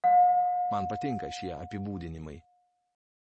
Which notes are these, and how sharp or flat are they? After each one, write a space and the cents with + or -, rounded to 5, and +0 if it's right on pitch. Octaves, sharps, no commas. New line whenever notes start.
F5 +45